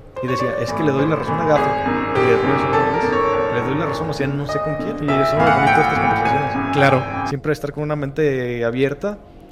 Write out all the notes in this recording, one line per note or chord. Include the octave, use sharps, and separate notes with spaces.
C5
C#5
A1 D5
A2 E3
A1 C5
A2 E3
G#1 G#4
F#2 D#3
G#1 G4
F#2 D#3
G#1 A4
A#4
F#2 D#3
C#5
G#1
F#2 D#3
D2
D3
D2 D#5
D3
B1 E5
A2 E3 F5
F#5
B1 G5
A2 E3
G#1 G#5
F#2 C#3 E3
G5
G#1 G#5
C#3 E3